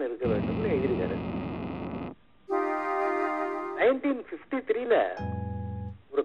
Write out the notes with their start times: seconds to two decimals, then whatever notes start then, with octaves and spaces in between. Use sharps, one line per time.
0.25 B1 F2 A2
2.48 D#4 F4 G4 D#6
5.17 F2 A2 G3 B4 G#5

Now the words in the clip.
இருக்க வேண்டும்னு எழுதியிருக்காரு நைன்டீன் பிப்டி த்ரீல ஒரு